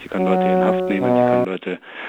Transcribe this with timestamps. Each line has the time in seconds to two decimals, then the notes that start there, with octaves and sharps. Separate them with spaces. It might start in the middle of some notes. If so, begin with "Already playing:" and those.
0.16 F#3
1.01 B2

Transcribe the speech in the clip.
Sie kann Leute in Haft nehmen, sie kann Leute,